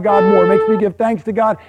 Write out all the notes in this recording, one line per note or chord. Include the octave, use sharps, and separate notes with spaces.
A4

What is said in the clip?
God more. It makes me give thanks to God.